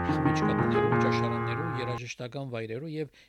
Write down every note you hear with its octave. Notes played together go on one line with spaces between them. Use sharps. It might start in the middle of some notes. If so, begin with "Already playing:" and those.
Already playing: F2
D#3
D#3
G#3
A#2
G#4
A#2